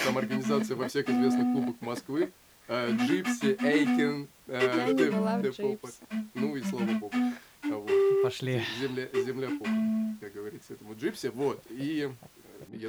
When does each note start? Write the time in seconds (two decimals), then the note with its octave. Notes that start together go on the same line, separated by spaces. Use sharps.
0.06 A3
0.19 A3
0.31 A3
0.43 A3
1.07 B3
2.87 A3
2.98 B3
3.08 D4
3.25 B3
3.42 A3
3.59 B3
3.71 D4
3.85 B3
4.60 G4
4.72 E4
4.86 A4
4.98 G4
5.11 G3
6.11 A3
6.37 A3
6.62 G3
6.78 G3
6.87 A3
7.12 B3
7.63 D4
7.88 G4
9.14 G4
9.48 D4
9.65 A3